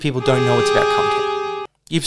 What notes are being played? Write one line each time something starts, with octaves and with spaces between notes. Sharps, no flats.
G4 G#4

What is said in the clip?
people don't know it's about Cumtown. You've